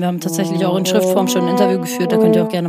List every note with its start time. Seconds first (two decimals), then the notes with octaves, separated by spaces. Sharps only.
0.21 E3
0.84 F#3
1.15 B3
1.77 B3
2.08 A3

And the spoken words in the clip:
Wir haben tatsächlich auch in Schriftform schon ein Interview geführt, da könnt ihr auch gerne